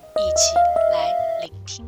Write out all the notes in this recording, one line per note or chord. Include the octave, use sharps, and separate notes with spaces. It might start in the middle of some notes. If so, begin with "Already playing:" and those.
D#5
E5
F5
E5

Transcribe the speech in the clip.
一起来聆听。